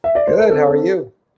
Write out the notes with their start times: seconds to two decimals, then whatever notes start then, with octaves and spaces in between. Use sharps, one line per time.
0.04 E5
0.15 D5
0.27 C5
0.39 A#4
0.50 C4 A4
0.68 C4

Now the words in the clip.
Good. How are you?